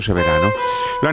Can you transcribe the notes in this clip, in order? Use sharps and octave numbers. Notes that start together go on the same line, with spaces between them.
C5
B4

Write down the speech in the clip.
se verá, ¿no? La